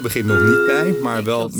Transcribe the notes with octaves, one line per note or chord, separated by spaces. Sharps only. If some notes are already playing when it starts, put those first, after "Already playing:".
Already playing: F#6
C4 F4 G#4 F6
F6
E6
A#6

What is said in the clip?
begin nog niet bij. Maar Nee, wel klopt.